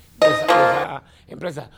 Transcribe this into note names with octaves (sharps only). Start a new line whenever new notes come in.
D#4 D#5
F3 A#3 F4